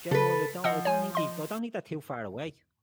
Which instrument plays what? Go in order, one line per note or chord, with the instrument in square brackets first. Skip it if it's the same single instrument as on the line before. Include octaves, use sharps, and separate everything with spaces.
[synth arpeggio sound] C#3 [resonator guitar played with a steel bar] A4 B4
[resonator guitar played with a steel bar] F3 [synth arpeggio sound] D#5 F#5 E6
[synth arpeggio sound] C#5 G#5
D#5 C6